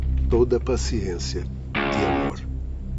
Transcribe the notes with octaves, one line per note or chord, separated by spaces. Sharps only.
C#2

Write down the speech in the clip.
toda paciência e amor.